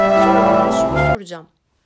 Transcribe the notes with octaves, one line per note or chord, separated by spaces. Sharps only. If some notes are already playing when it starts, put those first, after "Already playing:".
Already playing: G3 E5
A2
E3
C3
D2
F5